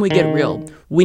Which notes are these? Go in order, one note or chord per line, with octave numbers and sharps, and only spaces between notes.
D#3